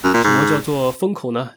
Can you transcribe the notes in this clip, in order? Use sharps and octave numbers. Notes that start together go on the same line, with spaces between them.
F#2
A#2
G#2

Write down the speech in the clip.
什么叫做风口呢？